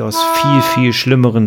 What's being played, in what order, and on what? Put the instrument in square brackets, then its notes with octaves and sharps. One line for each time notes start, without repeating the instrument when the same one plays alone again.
[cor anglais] E4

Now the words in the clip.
aus viel, viel schlimmeren